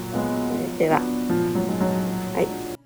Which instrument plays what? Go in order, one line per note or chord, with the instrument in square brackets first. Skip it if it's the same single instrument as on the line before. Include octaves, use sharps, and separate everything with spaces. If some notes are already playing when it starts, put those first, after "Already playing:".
Already playing: [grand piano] A#2 [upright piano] F#3
[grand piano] G#3 B3 F4
F3
B3 D4 F#4
[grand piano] A#2 [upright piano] F3
[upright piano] F#3
[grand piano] G#3 D#4 F#4
[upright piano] F#3
[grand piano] A#2
G#3 D4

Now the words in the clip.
それでは、はい。